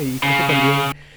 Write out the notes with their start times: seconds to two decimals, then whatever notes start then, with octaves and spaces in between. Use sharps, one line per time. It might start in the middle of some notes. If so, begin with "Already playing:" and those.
0.23 C#3
0.50 C#3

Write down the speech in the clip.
Y creo que también,